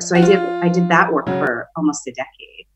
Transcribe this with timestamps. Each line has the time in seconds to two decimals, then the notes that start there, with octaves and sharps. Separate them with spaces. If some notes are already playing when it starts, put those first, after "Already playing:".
Already playing: F3
0.15 F#4
0.22 F4
1.27 C#3 F#3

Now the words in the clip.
So I did, I did that work for almost a decade.